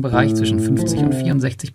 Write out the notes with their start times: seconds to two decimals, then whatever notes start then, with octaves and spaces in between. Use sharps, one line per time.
0.13 A2
0.79 F3
0.88 E3
0.97 D3
1.06 C3